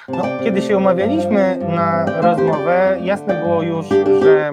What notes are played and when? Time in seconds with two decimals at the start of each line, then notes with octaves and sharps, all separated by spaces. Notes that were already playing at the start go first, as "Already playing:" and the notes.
0.08 C3
0.13 A5
0.23 C3 D5 G5
0.39 C3
0.54 A3
0.69 C3
0.84 F3
1.00 G2
1.15 F3
1.31 C4
1.46 F3
1.60 G2
1.76 G2
1.91 C4
2.07 D3 D5 G5
2.21 A3 C5 F5
2.37 F2 G4 C5
2.47 A5
2.52 F2 D5 G5
2.68 F2
2.83 F2
2.99 A3
3.14 D3
3.29 F3 D5 G5
3.45 G2
3.60 G2
3.75 D3
3.90 G2 D4 G4
4.06 D3 D4 G4
4.21 C4 D4 G4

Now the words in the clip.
No, kiedy się umawialiśmy na rozmowę, jasne było już, że